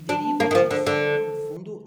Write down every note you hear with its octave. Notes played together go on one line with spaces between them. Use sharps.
D4
A#3
D#3
F3
D3
D3